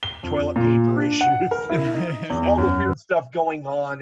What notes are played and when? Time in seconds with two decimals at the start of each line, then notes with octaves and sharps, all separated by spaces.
0.03 G7
0.23 F2
0.56 A#2
0.96 D4
1.21 F#5
1.51 A#4
1.70 E4
1.94 D#4
2.30 E2
2.58 F#2